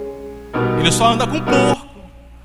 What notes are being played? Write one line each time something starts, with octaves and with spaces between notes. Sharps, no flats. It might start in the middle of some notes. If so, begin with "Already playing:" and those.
Already playing: G#3 C#4 G#4
B2 G3 B3 D#4 A#4
B2 G3 B3 D#4 A#4